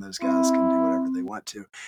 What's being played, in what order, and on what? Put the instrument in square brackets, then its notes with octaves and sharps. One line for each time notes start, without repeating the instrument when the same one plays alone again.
[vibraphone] C4 [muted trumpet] E4